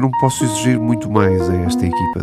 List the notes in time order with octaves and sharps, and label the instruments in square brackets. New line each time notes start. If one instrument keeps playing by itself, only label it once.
[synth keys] A#5
D#4
A#4
F4
B3
A#5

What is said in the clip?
não posso exigir muito mais a esta equipa